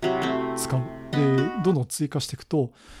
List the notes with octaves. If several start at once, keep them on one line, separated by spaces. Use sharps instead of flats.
C3 F#3 E4
A3 C4
B3 D#5
F#4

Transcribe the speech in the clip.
使う。で、どんどん追加していくと、